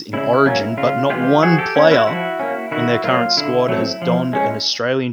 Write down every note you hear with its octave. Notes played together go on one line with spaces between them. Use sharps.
C#3 E4
F#3 A#3 C#4
C#3 F4
E3 G#3 B3 F4 G4
F3 F#4 G#4
G4 A4
A#3 C#4
E4 F#4
F3 E4 F#4
A#3 C#4
D#3 E4 F#4
F#3 A#3 F4
D3 E4
F#3 A3 C4
F3
G#3 C#4